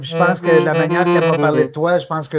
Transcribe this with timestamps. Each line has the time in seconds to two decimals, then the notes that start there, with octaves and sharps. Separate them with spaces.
0.09 E3
0.41 F3
0.73 E3
0.89 F3
1.05 F3
1.21 E3
1.32 E3
1.37 D3
1.53 C3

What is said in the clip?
Puis je pense que de la manière qu'elle m'a parlé de toi, je pense que